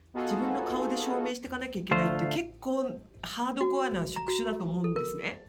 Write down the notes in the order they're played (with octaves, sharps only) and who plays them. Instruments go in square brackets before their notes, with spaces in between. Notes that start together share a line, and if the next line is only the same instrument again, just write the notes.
[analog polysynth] B3 D#4 F4 F#4 G#4 A4
[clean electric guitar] D2 A3 F4 C5
[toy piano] F#4
A#5
F#4
A4
A#4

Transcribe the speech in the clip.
自分の顔で証明していかなきゃいけないっていう結構ハードコアな職種だと思うんですね。